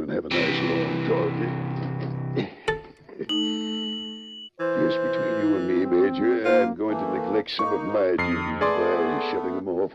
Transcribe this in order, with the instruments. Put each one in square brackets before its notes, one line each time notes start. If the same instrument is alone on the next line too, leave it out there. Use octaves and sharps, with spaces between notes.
[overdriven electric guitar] C3 E3
[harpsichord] A4
[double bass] A3 [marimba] D#4 [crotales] F#7
[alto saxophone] E3 [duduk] C5
[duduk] C4
[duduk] A#3 [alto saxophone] F4
[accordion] E3 A3 A#3
[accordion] A#3 D#4 [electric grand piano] C#6
[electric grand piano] F2 C7 [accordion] D#6
[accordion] A3 B3 [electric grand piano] G#4 D5 C6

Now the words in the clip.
and have a nice long talk. Just between you and me, Major, I'm going to neglect some of my duties by shoving them off